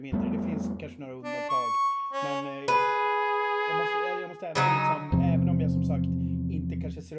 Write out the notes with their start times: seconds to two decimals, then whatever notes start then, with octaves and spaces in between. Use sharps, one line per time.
0.12 F2 G3 A3 B3
1.23 D4
1.50 C#6
2.13 C#4
2.68 G#4 B4
4.55 C#3 F#3 D#4
5.12 E2 C3 F3 C4